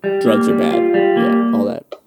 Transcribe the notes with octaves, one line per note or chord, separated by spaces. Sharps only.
G3
A#3
G3
F4
G3
A#3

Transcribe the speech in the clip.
drugs are bad. Yeah, all that.